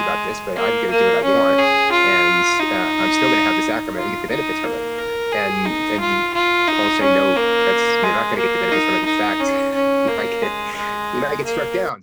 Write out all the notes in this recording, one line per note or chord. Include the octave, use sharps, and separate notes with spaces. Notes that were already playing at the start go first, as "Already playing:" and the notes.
Already playing: G#3
A#3
A#3
C#4
G#4
F4
D#4
F4
D#4
A#3
A#4
G#4
D#4
F4
F4
D#4
C#4
A#3
G#3
A#3
D#4
D#4
C#4
C#4
A#3
G#3
G#3
A#3